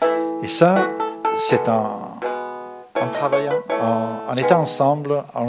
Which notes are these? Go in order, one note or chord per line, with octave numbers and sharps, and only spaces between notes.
E3 A3 E4
E3 A3 F#4
A4
A4
B2 G#3 B3
B2 G#3 B3
E3 A3 C#5
D#5
C#5
B4
E3 A3 C#5
D#3 G#3 B3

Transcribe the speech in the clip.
Et ça, c'est en, travaillant, en, en, étant ensemble, en